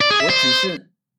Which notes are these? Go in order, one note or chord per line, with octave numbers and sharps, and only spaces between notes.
D5
G#4
E5
C5